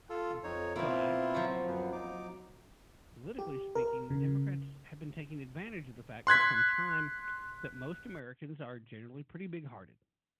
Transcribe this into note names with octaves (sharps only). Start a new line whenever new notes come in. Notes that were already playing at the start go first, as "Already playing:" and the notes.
F4 A4
F2 D#4 C#5
B2 A#3 C4 E4 F4
F3 F#3
F#2 B3
D#4 D6
G4
A#4
C#3
C6 F#6 G#6 B6